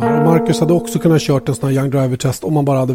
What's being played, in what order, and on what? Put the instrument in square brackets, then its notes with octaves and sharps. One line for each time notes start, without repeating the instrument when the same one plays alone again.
[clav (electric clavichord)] A#3 A4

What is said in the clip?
här. Och Marcus hade också kunnat kört en sån här Young Driver-test om man bara hade